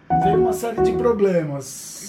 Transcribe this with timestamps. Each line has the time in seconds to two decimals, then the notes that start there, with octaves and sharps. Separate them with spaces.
0.10 E2 C#3 E3 F#5
0.22 F#5
0.33 F#4
0.78 E2 E3 F#4
0.93 F#4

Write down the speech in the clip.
veio uma série de problemas.